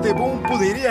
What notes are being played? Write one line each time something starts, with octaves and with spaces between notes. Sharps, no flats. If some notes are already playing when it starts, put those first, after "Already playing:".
Already playing: F#2 E3 B3 E4
A5
G#5
A5
G#5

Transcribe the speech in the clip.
de bom poderia